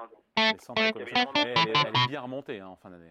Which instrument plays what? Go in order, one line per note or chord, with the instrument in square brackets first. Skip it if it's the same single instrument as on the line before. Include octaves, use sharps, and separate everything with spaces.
[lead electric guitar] A3
A3
B3
D4
E3
D3
B2